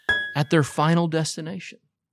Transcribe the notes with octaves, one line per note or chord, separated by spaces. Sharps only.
G#6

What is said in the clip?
at their final destination.